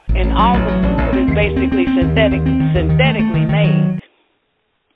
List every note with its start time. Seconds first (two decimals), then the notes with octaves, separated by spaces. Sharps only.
0.09 A1
0.23 A1
0.39 F#3
0.54 A1
0.68 F#3
0.82 A1
0.98 A1
1.13 C4
1.28 D#2
1.42 D#2
1.56 C4
1.72 C4
1.87 C4
2.01 D#2
2.16 C4
2.31 D#2
2.46 C4
2.60 D#3
2.75 D#2
2.89 D#3
3.05 A3
3.19 A3
3.34 D#3
3.49 D#3
3.64 F#3